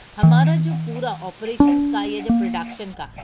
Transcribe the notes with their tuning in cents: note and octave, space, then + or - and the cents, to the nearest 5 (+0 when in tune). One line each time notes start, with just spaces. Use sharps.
E3 -45
D4 -35
A#3 +5